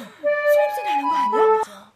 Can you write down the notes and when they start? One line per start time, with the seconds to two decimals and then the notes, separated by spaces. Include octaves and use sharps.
0.22 D5
0.57 G#5
1.03 B5
1.32 A4